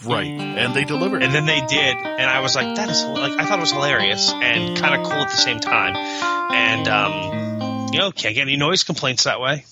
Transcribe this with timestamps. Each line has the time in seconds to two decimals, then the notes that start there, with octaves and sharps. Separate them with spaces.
0.11 D3
0.39 G3
0.67 D4
0.94 C4
1.22 F4
1.50 D#4
1.77 G4
2.05 D#4
2.34 G4
2.61 A#3
2.88 D#4
3.16 D4
3.44 G4
3.72 F4
4.00 G3
4.28 D4
4.55 F3
4.83 D#4
5.11 G4
5.38 D4
5.67 G4
5.95 D4
6.22 F4
6.50 C4
6.77 D#3
7.05 D#4
7.32 A2
7.61 C4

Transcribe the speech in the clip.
Right. And they delivered. And then they did, and I was like, that is like I thought it was hilarious and kind of cool at the same time. And um, you know, can't get any noise complaints that way.